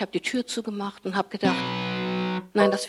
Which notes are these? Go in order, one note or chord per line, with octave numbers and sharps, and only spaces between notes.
F#3 C4 B4
B4 D#5 C#6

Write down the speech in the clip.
habe die Tür zugemacht und habe gedacht, Nein, das